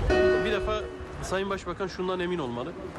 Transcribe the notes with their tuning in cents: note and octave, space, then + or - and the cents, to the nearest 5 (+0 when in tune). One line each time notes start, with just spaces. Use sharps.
F#4 +0 D#5 -10